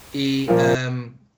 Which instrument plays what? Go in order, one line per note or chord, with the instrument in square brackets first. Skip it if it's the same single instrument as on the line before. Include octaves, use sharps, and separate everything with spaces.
[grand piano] A#2 F3 A#3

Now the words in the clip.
E um,